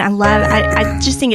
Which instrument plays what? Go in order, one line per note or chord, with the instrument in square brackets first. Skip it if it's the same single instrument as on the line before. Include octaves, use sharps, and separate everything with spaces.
[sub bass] D#2 [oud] C#3 C#4 [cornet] D#5